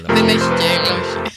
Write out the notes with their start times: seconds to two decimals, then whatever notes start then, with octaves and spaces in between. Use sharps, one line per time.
0.09 F2 C3 F3 A3 A#4
0.41 C5
0.51 B4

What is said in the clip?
Δεν έχει κέιλ, όχι.